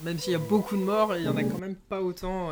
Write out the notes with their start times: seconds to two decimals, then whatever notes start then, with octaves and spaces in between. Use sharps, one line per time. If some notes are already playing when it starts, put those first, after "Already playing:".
0.19 B4
1.24 C3 G3 A3 B3 D4 G#4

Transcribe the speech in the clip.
Même s'il y a Mm. beaucoup de morts, il y en a quand même pas autant.